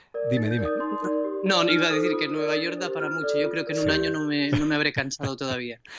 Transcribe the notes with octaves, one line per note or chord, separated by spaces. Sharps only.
A#4 D5
D#4 A6
G6
A#4 D5
D#6
D#4 C6
A#4 D5
G4
D5
D#4 F6
A4 C5 D#6
F4 D#6
A#4 D5
D4 A6
G4 C5
F4 F6
A4 D5
F4
A#4 D5
G4 G6